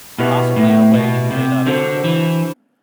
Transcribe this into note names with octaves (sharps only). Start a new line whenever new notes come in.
B2 B3 E4 G4 B4 E5
A2
B2
C3
D3 D4 F#4 C5
E3